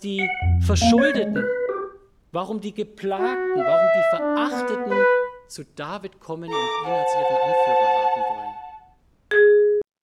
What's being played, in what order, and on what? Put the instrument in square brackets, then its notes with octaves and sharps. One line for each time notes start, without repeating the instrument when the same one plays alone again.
[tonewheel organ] F#5
F2
A#3
C#5
G#3
B4
G4
[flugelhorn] F#4
E5
D4
B3
B4
[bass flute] A4 [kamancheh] A#5 D6
[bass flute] C5 [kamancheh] F#5 A5
[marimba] G#4